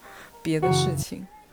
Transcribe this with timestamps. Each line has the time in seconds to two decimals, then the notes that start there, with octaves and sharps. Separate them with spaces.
0.62 F#2 C#3 E3 F#4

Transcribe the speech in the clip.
别的事情，